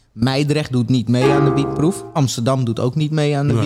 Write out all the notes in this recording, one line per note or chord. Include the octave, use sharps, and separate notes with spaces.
C#2 A#2 E4 G4 G#4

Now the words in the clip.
Meidrecht doet niet mee aan de wietproef. Amsterdam doet ook niet mee aan de nee.